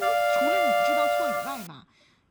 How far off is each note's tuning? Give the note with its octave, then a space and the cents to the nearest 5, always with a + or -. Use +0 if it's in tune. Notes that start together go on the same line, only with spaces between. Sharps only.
D5 +0 F5 +0